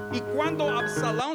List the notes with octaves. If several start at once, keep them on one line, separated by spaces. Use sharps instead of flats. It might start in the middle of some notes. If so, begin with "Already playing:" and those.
Already playing: G#2 G#3 F#6
G#2
G#3
D#3
G#3
F#6
G#3 G#6
D#3